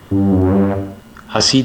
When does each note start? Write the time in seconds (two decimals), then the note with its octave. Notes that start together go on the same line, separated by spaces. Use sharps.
0.11 G2
0.32 F#2
0.52 G2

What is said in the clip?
Así